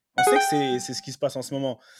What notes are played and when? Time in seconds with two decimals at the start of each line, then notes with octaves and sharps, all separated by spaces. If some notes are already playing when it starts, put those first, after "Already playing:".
0.18 F#5
0.27 G#4
0.36 G5